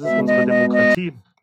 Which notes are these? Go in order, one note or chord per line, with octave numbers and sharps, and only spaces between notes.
B2 G#3 B3 E5
D#5
D#5
D#5